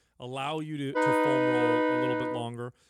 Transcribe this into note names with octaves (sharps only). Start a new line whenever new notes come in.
D#4 B4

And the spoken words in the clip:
allow you to, to foam roll a little bit longer.